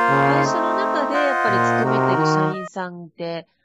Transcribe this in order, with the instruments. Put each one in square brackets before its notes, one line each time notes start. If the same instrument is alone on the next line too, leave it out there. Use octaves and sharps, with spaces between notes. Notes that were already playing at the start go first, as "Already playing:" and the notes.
Already playing: [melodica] A#3 F4 C5 F5
[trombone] C#3
[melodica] A3 C4 D#4
F4 C5 D#5 F#5
[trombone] A#2
[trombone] C3 [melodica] D#4 F#4 A#4
[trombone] D#3
[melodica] D#5